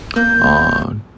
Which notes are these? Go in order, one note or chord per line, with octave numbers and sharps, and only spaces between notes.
A#3 G6